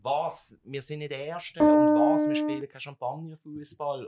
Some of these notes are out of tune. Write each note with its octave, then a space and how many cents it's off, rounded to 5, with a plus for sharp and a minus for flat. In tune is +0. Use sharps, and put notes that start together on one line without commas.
D4 +45